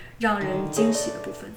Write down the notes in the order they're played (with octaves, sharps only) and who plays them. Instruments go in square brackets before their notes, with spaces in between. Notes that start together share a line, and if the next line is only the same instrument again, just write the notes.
[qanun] D3 D#3
[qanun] A3 B4 D#5 [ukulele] D#4 G#4 C#5
[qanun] D4 [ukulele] D5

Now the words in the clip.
让人惊喜的部分。